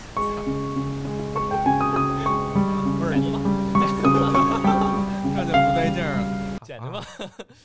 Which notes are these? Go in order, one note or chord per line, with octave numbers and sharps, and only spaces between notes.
G#3 C#6
C#3
C#3
G#3
G#3 C#6
G5
C#3 G#5
D#6
C#3 D#6
G#3 C#6
G3
C#3
C#3
G3
G3 C#6
C#3 D#6
C#3 C#6
G3 G5
G3
C#3
C#3 F5
G3
G3